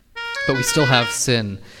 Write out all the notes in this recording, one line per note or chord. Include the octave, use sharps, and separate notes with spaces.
A#4
C#5
B4
A#4
B4
G#4
A#4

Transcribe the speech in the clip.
but we still have sin